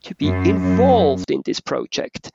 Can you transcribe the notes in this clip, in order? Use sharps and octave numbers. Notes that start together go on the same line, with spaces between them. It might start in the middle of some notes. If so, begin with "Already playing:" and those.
F#2
F#2